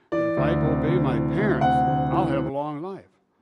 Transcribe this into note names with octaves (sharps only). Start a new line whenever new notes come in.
E3 D5
D2
C3
D2
E3
D2
C3 F#5
D2
E3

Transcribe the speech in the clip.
that if I obey my parents, I'll have a long life.